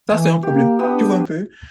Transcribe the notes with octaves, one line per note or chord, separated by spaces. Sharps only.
E3
A#3 G4
B3 D4 G4 D#6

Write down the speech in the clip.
Ça, c'est un problème. Tu vois un peu?